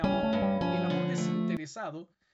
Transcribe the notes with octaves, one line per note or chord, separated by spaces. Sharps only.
G3 C#4
A3
G2
G3
F3 C#4
D3
A3